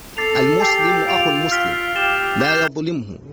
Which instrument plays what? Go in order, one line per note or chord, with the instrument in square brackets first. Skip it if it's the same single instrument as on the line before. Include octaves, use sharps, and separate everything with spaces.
[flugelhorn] A4 [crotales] D6 A6 C7 F7
[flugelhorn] G4 [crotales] E6 A6 C7 F7
[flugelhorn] F4 [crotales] G6 D7 F7
[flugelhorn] F4 [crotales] F6 B6 D7 G7
[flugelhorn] G4 [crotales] A6 E7 G7
[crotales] D6 G6 C7 E7 G7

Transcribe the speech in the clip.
المسلم أخو المسلم لا يظلمه